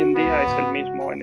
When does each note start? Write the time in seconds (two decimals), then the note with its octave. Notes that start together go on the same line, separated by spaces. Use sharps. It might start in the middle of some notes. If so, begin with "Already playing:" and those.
Already playing: F#4
0.16 B3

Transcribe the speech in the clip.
en día es el mismo en